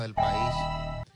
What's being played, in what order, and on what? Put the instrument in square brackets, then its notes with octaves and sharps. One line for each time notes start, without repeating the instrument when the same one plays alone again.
[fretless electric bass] D#1 [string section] D#5 B5 E6 [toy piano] E5 G5 G#5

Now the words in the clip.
del país.